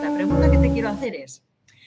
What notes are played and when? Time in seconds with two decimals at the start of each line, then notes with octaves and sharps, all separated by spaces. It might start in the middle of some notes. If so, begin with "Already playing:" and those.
Already playing: D4
0.30 D2 C#3 E3 C#4